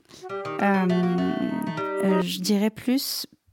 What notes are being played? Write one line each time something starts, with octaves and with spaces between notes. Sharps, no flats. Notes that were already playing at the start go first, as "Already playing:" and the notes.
F#4
G3 G4
D#3
G3
F#3
A3 F#4
A#3
A3
D#4
A3
G3
D#4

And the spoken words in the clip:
Je dirais plus